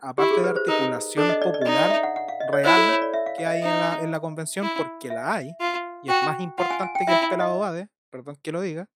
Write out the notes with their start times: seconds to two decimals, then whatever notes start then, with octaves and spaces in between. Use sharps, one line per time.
0.18 E4 G4
0.31 G#4
0.44 B4
0.56 C5
0.68 D#4 A#4
1.17 D4 A4
1.29 D#5
1.42 D5
1.54 D5
1.61 D#5
1.66 D#4 D5
1.79 D5
1.90 E5
2.03 F#5
2.16 F#5
2.28 F5
2.40 D#5
2.53 C#5
2.64 E4 C5
2.77 A4
2.89 C#5
3.02 D5
3.14 E5
3.26 F5
3.38 F5
3.47 D#5
3.51 E5
3.63 D#4 E5
4.62 E4
5.10 E5
5.60 F4
6.09 F#4 G5
6.58 F4 F#5
6.70 G#5
6.83 G#5
6.95 G5
7.07 E4 E5
7.40 D#5